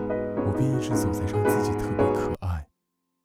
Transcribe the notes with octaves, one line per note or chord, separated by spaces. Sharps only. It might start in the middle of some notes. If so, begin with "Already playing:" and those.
Already playing: G#2 G#3 B3
B4 D#5
G#2 G#3 B3 G#4 C#5
D#4
F#4
G#2 G#3 B3
G#4
G#2 G#3 B3 F#4 B4
G#2 F#3 B3 G#4 C#5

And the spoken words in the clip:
我便一直走在让自己特别可爱、